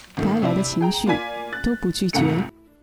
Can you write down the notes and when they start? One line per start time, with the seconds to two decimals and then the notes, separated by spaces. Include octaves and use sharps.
0.17 G#1 D#3 A3
0.42 C3 D4 E4
0.81 G#4 G5 A#5
1.06 A#3 F4 D5 G#5 B6
1.53 F#6 A6
2.13 C2 F2 G#2 C3 A3 C#7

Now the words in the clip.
该来的情绪都不拒绝，